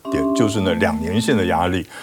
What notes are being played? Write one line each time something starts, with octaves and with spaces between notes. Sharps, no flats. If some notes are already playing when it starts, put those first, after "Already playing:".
C#4 D4 G4 E5 C6
A3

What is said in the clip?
点就是呢，两年线的压力，